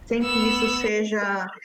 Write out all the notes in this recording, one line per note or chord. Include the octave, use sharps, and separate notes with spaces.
B3 E6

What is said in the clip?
Sem que isso seja